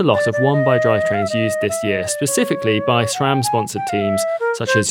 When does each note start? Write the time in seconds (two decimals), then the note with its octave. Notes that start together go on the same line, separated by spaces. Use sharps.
0.14 D5
0.33 D5
0.53 D#5
1.14 F5
1.22 E5
1.30 D#5
1.69 E5
1.89 D#5
2.07 D5
2.27 C#5
3.14 F#5
3.24 G5
3.44 G#5
3.76 G5
3.89 F5
4.01 E5
4.40 A#4
4.67 C5